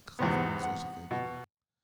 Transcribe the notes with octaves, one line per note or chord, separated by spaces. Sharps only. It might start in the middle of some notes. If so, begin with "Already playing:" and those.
E2 G#2 C3 B3
F#5
B2